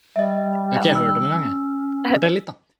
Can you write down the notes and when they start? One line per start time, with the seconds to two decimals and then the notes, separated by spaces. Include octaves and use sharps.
0.16 G3 D#5 E5
0.95 E6
1.33 C#4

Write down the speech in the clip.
Det har ikke jeg hørt om engang. Fortell litt, da.